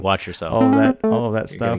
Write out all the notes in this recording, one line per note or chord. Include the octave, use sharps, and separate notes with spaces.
C4
C#4
C4
A3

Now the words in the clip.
Watch yourself. All of that, all of that You're stuff.